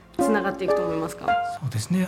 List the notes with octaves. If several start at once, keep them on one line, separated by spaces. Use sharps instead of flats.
C#4 F4
G#4 D5
F5